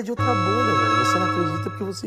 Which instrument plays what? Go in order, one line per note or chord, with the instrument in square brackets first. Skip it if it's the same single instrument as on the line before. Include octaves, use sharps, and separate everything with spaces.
[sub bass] G#2 [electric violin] C#5 E6